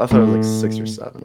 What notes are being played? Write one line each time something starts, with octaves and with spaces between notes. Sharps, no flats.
A2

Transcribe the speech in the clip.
I thought it was like six or seven.